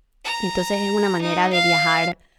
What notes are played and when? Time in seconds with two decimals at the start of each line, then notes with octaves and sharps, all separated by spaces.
0.25 A#5
1.21 D#4
1.53 F5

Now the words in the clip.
Entonces es una manera de viajar